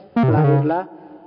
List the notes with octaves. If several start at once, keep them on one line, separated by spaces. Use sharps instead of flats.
A#3
C3
A2
D#3
C#3